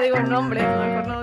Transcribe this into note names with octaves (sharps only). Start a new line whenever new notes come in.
C3
F#3 A#3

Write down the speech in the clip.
digo nombres, no, mejor no